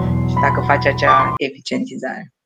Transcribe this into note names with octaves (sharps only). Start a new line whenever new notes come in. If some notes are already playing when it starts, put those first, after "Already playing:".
Already playing: E2 B2 F#3 C6
B5
D6
C6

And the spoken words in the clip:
și dacă face acea eficientizare.